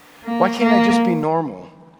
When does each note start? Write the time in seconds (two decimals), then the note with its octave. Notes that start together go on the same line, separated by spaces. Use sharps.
0.25 A#3
0.60 A#3